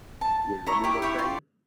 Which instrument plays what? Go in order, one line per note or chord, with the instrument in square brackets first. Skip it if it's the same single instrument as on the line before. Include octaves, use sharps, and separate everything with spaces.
[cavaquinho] A5
E4 C#5 A#5 C#6
E4 G4
E4 C#5 E5 G5
F4 D5 C6